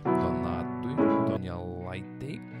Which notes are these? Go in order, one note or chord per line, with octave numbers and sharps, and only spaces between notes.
B2 F#3 B3 E4
A2 G#3 C#4 E4